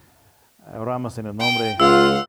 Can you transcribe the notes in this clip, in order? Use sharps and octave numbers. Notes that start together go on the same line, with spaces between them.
G5
C#2 F4 F5 F#5 E6